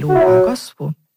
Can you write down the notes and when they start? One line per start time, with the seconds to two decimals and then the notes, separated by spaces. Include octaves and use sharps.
0.09 F#4
0.15 E4
0.21 F#3